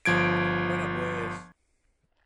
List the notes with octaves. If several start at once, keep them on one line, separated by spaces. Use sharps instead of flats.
G1 F3 G#6 D7